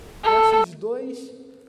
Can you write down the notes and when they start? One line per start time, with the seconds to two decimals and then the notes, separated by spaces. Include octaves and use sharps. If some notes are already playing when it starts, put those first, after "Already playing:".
0.24 A4